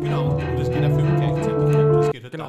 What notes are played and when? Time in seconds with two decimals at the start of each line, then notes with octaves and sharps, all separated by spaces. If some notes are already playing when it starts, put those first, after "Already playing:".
Already playing: D3 F4
0.10 B3
0.26 E2
0.42 B2
0.59 B3
0.75 D3
0.91 E4
1.08 F3
1.24 E3
1.41 A3
1.57 D3
1.73 A3
1.89 F4